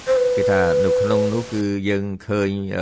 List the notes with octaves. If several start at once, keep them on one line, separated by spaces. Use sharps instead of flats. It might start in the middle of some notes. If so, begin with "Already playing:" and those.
C5
B4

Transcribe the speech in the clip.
គឺថានៅក្នុងនោះគឺយើងឃើញ